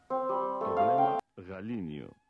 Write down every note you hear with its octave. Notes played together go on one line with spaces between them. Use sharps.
C4
G3
A3
F5
G5